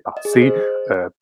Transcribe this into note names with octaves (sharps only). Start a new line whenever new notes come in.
D#5
G#4
D#5
C5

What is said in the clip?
passé.